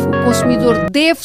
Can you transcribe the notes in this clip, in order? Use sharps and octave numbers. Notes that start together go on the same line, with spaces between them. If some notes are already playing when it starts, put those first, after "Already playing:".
Already playing: F#2 C#3 F#3 B3 A#4
C#5
E5
G#1 G#2 E3 D#5
D#5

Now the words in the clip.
o consumidor deve